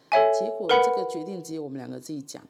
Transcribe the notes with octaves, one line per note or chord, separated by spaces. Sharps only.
A4 C#5 E5 G#5
A#4 B4 F#5 B5 C#7